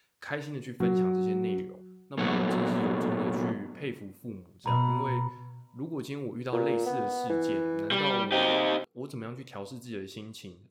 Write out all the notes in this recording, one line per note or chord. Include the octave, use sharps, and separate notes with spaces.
F#3
A#2 F#3 A3 B3
B2 A#5 B5
A#2
B3
E3
G3
C3 D#4 G4